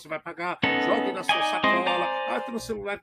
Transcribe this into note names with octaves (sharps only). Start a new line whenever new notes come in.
B3 C#4 D#4 A4
D#4 D5 D#5 G#5
G#3 C4 E4 C5 D#5
C5 D5 G#5 A#5 D6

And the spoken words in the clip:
você vai pagar, jogue na sua sacola, ah, tem no celular